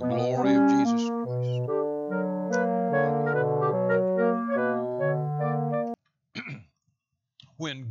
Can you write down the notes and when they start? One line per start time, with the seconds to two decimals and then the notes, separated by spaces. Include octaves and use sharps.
0.01 B2 B3
0.09 A#3
0.17 B3
0.36 B3
0.43 G3 C#4
0.84 A#3
1.25 B2
1.67 D3 G4
2.08 F#3 A#4
2.49 A#3 B4
2.91 D3 C#5
3.23 A#4
3.32 B2 B4
3.60 G4
3.73 F#3
3.87 A#4
4.15 A#3 A#4
4.49 C#5
4.56 B2 B4
4.97 D3 C#5
5.39 A#3 D5
5.69 D5